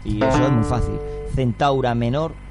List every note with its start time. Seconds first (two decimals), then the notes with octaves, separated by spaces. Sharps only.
0.08 A#2
0.21 C3
0.34 D3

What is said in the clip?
Y eso es muy fácil. Centaura menor,